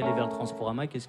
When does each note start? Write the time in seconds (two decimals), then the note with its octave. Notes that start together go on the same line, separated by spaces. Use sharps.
0.02 A3 C#4 A#4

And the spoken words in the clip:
allé vers le Transforama? Qu'est-ce